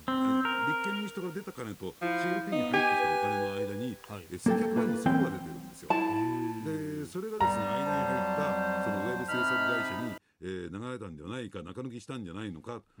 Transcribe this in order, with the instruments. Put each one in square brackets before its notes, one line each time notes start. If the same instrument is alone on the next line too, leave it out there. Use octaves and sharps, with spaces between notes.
[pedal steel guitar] C4
A#4
[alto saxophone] F3 [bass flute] E4
[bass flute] B3 [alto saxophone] D#4
[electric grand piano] G4 [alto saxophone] G#5
[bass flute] B4
[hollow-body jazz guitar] A#3 A4 G5
A#3 F4 B4
E3 C4 C#4 G5
[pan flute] E4 [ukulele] A5
[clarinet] G3 [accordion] B3 [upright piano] A#5
[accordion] F2 F#3 C5 [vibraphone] A5
[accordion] C3 D#4 B5 [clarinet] F6